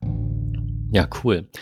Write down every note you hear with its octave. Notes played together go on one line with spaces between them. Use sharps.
A1 D2